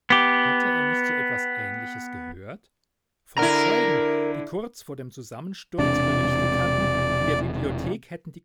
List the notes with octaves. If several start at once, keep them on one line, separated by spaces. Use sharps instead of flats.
B3 G4
D3 E4 A#4 A#5
E1 C3 D4 D5